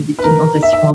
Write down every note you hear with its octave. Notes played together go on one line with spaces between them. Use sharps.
B4
A#4
E5
E5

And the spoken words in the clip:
dépigmentations en